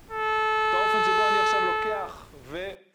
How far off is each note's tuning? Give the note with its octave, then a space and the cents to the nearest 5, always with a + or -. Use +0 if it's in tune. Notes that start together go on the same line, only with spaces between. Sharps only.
A4 -20